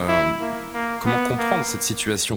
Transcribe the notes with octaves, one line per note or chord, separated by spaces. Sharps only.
E4
A#3
A#3
B3
A#3